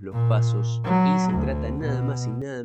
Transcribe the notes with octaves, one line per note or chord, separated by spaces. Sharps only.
A#2
F#3
D2
B2